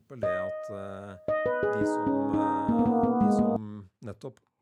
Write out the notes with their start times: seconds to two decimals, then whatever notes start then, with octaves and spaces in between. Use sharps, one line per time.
0.23 D#5
1.28 D#5
1.46 B4
1.63 G#4
1.81 D#4
2.07 C#4
2.34 D#4
2.69 A#3
2.79 B3
2.86 A#3
3.03 B3
3.21 G#3
3.39 A#3